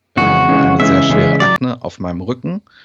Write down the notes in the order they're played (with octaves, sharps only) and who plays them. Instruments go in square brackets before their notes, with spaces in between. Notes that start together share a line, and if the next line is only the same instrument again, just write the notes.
[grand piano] C#3 E3 G#3 C#4 [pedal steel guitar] F#4
[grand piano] C#3 E3 G#3 C#4
[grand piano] C#3 E3 G#3 C#4 [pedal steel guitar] E5
[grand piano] C#3 E3 G#3 C#4
[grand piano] F#3 [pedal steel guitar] D5